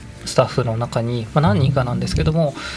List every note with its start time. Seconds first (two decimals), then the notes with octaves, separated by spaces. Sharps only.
1.46 G#2
1.61 D2 C3 C#4
1.93 F#3
2.12 G#1 D#2 A2 D3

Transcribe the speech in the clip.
スタッフの中に、まあ、何人かなんですけども